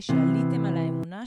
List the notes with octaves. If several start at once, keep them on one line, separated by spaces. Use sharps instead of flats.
C3 E3 B3